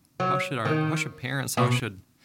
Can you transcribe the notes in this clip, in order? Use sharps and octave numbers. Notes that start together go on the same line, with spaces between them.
F#3
D#3
B2